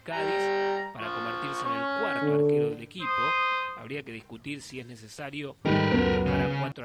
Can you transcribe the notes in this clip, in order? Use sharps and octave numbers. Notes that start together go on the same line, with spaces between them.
G3 A#5
F3 C#6
C#4 C#6
D3
C5 D#6
G#2 D#3 G3 A#4 B4
C#2 F#2 B3
C#3